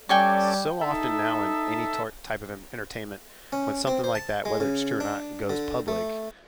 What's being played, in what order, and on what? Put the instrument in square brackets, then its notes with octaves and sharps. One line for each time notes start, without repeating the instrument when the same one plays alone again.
[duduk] G3 [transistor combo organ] C#4 A4 D5 [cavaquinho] G5 G#5 C#6
[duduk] D#4 [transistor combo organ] A4 E5
[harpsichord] C#4
C4
C5
A5
G#3
C#3
D4
D3
A3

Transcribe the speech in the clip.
So often now in any tor- type of entertainment, when something like that, whether it's true or not, goes public,